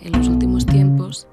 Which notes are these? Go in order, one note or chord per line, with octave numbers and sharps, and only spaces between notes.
B1 B2
C#3